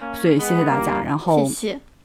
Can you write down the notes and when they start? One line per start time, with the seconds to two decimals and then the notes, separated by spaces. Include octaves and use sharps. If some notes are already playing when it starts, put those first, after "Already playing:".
Already playing: A#3 C#4
0.38 G#3 B3
0.68 G3 A#3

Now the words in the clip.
所以谢谢大家。然后谢谢，